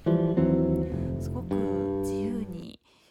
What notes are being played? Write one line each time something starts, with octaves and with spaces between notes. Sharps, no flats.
E3 F3 G3
D#2 E3 F#3 C4
F1
G2